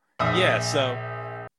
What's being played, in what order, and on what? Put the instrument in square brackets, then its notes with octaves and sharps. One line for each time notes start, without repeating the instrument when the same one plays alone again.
[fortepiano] A#1 E5 D#6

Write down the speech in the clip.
Yeah, so